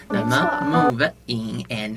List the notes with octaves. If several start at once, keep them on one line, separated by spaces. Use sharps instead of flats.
D4
D4
B3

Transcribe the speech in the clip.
没错。那么，Move in an